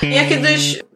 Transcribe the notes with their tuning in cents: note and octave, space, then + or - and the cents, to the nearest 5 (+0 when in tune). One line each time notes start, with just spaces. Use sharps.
D3 -30